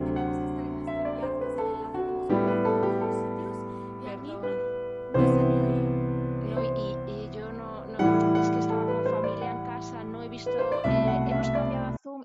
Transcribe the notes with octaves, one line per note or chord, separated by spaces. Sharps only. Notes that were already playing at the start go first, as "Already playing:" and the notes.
Already playing: D2 C3 F#3 C4
F#5
E5
D5
C5
B4
A4
F#4
A2 G3 B3 G4
B4
A4
G4
A4
B4
C2 C3 E3 B3 C5
C5
A2 E3 G3 F#5
F#5
A4
B4
C5
D5
F#5
B4
C5
D5
C2 B2 A3 E5
F#5
E5
E5
D5